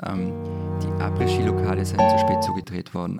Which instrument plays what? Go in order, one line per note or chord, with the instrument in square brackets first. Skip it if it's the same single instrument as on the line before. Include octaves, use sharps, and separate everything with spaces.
[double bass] F#2 D#3 [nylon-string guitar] A#3
[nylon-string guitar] F#4
[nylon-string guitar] A3 C#5 G5 [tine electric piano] A5